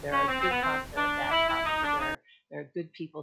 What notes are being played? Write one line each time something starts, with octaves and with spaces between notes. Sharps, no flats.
C#4
C4
C4
B3
C4
D4
E4
E4
D#4
D4
D#4